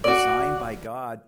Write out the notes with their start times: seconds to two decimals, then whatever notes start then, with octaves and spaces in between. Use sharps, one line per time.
0.04 F#4 D5